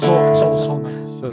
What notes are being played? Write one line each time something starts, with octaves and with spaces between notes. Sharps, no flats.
D3 A3 E4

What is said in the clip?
そうそう、そうそうなんですよ。